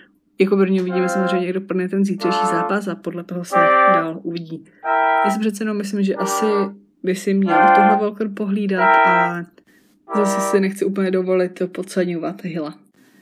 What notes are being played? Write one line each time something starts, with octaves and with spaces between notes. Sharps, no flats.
C4 F4 C5 F5
A3 D4 F4 A4
C4 G4 D5
E4 A#4 E5 G5
G3 D4 G4 A#4
D4 F4 C5 G5
E4 A#4 E5 G5
E4 G4 A#4 D5